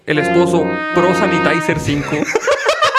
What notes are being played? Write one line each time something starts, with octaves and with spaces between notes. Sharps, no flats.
F#2 F3 F4
D#4
F#2 F3
C#2 B2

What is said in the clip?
El esposo, Pro Sanitizer 5.